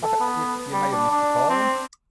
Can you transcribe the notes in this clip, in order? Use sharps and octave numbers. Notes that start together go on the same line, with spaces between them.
A4
B3
G3
D4
D4
C4